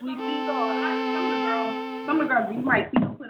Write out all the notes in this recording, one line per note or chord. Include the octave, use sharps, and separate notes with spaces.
C4 A4